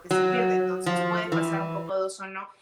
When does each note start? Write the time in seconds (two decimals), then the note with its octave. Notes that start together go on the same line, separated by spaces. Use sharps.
0.11 F#3
0.86 F3
1.32 E3